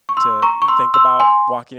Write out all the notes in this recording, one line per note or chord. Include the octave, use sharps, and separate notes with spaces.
C#6
C6 E6
A#5 C#6
C#6
C6 E6
C6 E6
G#5 C6